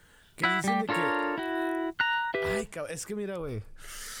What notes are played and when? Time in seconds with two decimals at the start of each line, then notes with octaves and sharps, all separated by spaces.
0.44 E4 F#5
0.64 G3 G4
0.89 D4 F4 A4 A#4 C#5
1.38 E4 F#4
2.00 A#5 F#6
2.34 G4 B4 E5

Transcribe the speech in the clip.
Que dicen de que. Ay, es que mira, güey.